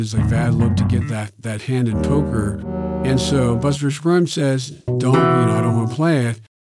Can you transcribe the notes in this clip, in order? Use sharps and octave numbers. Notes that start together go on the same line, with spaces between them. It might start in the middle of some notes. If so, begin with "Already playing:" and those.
D2 G#2 C3 D#3
F#1 A#2 D#3 E3
F1 F#2 G#3 A#3
A#1 F#2 B2 G3
D3
D#2 G3
D#2 F#3
B2
E3 F#4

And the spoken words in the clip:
It's like bad luck to get that, that hand in poker. And so Buster Scruggs says, don't, you know, I don't want to play it.